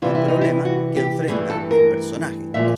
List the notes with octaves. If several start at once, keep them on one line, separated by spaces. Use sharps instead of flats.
C3 E3 G3 F4
E4
D#4
E4
F#4
G4
G2 E3 A3 G#4
A4
A#4
A#2 F3 G#3 E5